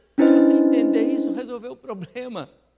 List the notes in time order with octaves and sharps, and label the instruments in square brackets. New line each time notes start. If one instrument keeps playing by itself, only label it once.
[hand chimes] C#4 D4 E4 B4 C5 D#5